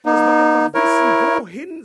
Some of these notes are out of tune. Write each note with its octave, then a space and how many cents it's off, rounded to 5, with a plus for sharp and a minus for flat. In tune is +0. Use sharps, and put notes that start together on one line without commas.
A#3 +45 D#4 -15
E4 +10 A#4 +20 C#5 -15